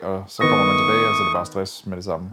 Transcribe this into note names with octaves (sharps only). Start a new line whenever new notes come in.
D#3 A3 B3 C#6 D#6 A#6